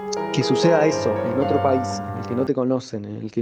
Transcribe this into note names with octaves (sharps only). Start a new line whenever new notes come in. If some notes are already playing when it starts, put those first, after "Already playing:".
Already playing: G3 G#4
E3 A#4
G3 G#4
C5
E3 A#4
G2 C5
G2 C#5
G2 F5
G2
G2
G3